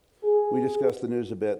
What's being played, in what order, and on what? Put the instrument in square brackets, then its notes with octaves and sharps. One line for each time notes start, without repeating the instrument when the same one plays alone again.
[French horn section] G#4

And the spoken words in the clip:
we discussed the news a bit.